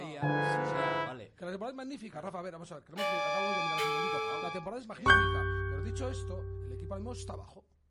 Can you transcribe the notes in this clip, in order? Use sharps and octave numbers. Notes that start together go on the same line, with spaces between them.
G#2 D3 F3 B4 G#5
E4
D5 G#5 D6
A4
A#1 F#2 G4 C#6 F#6 G6